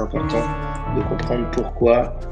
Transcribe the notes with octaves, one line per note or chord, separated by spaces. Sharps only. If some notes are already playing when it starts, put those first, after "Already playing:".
D3 D#3 C#4
A5
A#1 D#2 E3